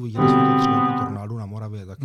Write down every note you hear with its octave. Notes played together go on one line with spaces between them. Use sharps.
B2 D3 G3 B3 C4